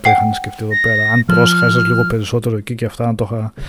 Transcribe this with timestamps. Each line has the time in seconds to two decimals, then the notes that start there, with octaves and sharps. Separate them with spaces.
0.05 F#5 G5 C7
0.71 A#6
1.29 F3 F6